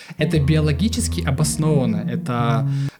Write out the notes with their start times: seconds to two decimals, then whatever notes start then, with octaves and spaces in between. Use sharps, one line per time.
0.19 F3
0.35 E2
0.99 E2
1.39 C2 D#3 A#3
1.63 E3 F3 A#3
2.39 C#3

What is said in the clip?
это биологически обосновано. Это